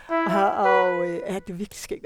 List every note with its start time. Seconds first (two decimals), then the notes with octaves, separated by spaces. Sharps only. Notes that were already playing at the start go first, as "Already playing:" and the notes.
0.10 E4
0.65 B4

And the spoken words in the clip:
Og, og øh, ja, det er virkelig skægt.